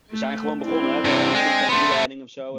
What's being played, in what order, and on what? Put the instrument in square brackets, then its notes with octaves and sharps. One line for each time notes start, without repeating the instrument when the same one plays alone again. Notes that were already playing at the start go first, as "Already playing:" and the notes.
[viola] A3
[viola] C4 D4 [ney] E4
[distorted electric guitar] G2 C3
[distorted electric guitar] G#3 [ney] G5
[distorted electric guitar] A3 B3 [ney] C6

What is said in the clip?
We zijn gewoon Dat, begonnen, hè? we hebben helemaal geen inleiding of zo.